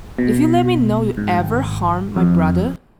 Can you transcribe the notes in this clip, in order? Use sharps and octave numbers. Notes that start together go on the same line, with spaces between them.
B2
G#2
G#1
F2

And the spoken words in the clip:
if you let me know you ever harm my brother，